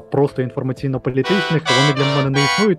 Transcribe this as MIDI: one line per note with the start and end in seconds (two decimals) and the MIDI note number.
1.24 1.53 64
1.24 1.53 66
1.24 1.53 67
1.24 1.53 71
1.66 1.90 72
1.66 1.90 73
1.66 1.90 76
1.66 1.90 78
1.66 1.90 83
1.66 1.90 86
1.96 2.22 57
1.96 2.22 60
1.96 2.22 70
1.96 2.22 74
2.35 2.62 59
2.35 2.62 71
2.35 2.62 77
2.35 2.62 79
2.35 2.62 83
2.35 2.62 85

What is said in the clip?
просто інформаційно-політичних вони для мене не існують,